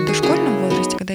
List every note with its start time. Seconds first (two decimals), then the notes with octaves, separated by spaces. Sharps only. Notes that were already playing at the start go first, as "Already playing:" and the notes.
Already playing: D#3 F#4
0.08 G#4
0.22 C#3 F#3 A#3 E4 G#4
0.70 F#3 B3 D#4